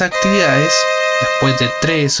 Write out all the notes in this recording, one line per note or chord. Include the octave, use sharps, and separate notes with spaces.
C5 D#5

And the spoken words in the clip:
actividades, después de tres